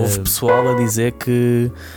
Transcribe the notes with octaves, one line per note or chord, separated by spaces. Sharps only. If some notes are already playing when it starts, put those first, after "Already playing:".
B4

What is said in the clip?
houve pessoal a dizer que